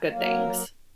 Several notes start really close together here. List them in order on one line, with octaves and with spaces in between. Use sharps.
A#3 F#3 A#4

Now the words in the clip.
good things,